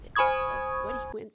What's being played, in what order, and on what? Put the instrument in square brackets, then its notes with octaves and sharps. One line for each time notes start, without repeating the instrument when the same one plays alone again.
[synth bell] C5 G#5 B5 C#6 D#6 G#6